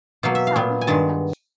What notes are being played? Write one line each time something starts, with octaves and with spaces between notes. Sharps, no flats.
B2 F#3 A#3 F5
E5
F5
A#2 F#3 B3
G#5
G2 D#3 G#3 A5